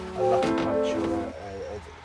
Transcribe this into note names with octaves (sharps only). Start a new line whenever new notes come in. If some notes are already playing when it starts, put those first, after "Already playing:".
Already playing: F#3 A3
F#4 C5 G5
A3 C4 E4
A4 D5
E4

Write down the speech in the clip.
a lucky punch or a, a, a